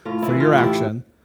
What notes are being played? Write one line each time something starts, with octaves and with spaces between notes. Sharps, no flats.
A2 F4
E4
E3
F4
A2
E4 G4